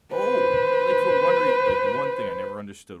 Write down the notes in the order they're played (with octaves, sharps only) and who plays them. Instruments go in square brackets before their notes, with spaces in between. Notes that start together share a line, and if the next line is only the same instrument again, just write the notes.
[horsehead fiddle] B4 C5